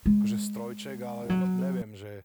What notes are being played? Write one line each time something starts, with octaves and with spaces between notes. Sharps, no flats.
G#3
F#3